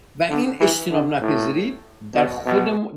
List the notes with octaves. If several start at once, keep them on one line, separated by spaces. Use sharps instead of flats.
D3
E3
D3
A2
B2
B2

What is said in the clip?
و این اجتناب ناپذیری در خود